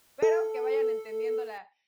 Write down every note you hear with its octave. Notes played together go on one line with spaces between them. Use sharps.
A4